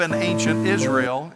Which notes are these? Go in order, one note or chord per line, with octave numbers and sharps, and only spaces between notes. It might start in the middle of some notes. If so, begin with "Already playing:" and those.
A2 D5
A2
A2
D4
C3 C5